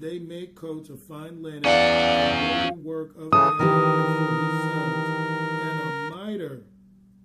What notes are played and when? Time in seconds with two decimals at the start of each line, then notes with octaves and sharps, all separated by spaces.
1.65 E2 C#4 D5 F5 F#5
3.33 C#3 E3 A4 D#6
3.59 D#3 E3 G4 A#4